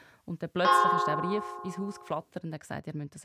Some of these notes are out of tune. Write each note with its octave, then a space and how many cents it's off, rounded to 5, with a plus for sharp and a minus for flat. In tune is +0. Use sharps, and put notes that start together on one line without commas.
F4 +45 G#4 +0 C5 +0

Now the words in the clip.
Und dann plötzlich ist der Brief ins Haus geflattert und hat gesagt, ihr müsst das